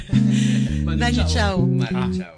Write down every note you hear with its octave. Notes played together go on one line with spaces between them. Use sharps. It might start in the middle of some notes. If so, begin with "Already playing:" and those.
C3 G#3 A#3
D2
E2
C3 F#3
F#3